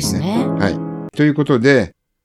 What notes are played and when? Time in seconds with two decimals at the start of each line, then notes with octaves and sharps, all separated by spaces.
0.03 G#2
0.35 E3 G#3 C#4 G#4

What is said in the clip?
ですね。はい。ということで、